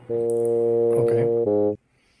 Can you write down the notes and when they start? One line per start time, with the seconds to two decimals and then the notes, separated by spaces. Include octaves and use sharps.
0.10 A#2
1.46 G#2